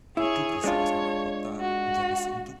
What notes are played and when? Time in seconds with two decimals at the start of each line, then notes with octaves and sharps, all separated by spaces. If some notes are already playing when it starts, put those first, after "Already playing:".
0.17 E4 G#4 C#5
0.64 G#3 D4 F4 C#5
1.60 F#4